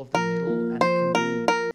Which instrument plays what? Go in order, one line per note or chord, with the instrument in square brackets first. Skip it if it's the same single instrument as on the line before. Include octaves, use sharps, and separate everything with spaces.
[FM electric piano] F3 [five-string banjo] A#4
[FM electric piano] A#3 F4
[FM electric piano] F3 [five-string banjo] C5
[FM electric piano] A#3 F4 [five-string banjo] A#4
[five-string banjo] A#4